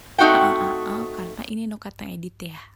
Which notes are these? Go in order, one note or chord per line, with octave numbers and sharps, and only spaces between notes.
A3 C4 D#4 F#4 F#5 G5